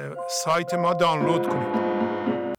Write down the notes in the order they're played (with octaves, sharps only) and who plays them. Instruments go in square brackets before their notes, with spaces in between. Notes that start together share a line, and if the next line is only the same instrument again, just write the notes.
[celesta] C5 F5 C6
C5 F5 C6
[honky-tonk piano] G#2 [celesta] F4 C5 D#5 B5
[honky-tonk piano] G2 B2
[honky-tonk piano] G#2 [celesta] F4 C5 D#5 B5
[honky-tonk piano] G#2
[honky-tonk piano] G#2 C3 [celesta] F4 G#4 D5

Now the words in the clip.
سایت ما دانلود کنید.